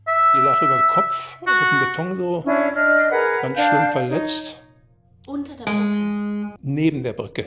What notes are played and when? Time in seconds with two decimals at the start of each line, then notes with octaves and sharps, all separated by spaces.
0.08 E5
1.47 F#4
2.45 C#4 D4 E4 C#5
2.75 D4 D#5 F6
3.10 G#4 A#4 B4 F#5
3.56 D4 F5 A5 G6
4.07 D#4 C#5
5.67 G#3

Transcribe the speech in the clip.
Die lag über den Kopf, auf dem Beton so, ganz schlimm verletzt. Unter der Brücke? Neben der Brücke.